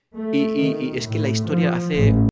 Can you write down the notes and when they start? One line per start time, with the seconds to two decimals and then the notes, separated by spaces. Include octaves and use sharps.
0.15 A3
0.57 D#3
0.99 A2
1.48 F3
1.96 A1